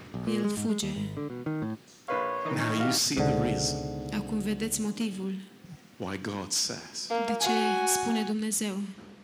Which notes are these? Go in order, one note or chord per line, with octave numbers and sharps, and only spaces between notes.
B1
A#2
G#3
G#2
G#3
D#2
G#1
D3
B2
D#3
A2
A#1 B4 C#5 F5
D#3 E3 D#4
C#4
F#4 G4 F5
C#2 G#2 B2 D3
A#3
F#4 G#5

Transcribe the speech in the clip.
el fuge. Now you see the reason Acum vedeți motivul why God says, de ce spune Dumnezeu.